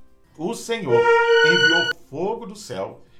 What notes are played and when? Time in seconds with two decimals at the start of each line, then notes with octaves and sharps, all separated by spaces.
0.87 A#4
1.22 F#6